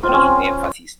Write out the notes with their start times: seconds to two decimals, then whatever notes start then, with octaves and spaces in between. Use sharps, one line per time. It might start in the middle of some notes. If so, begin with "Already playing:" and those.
0.03 F4
0.08 C4
0.14 C#4